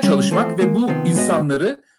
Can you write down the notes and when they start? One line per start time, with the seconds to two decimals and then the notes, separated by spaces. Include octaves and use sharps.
0.03 D2 G3 C#4
0.31 E3 F3 A3 C4 C5
0.61 G#3 A#3
0.87 C3 D#3 F3 B3 C4
1.15 A2 G#3 B3 F#4 D#5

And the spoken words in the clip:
çalışmak ve bu insanları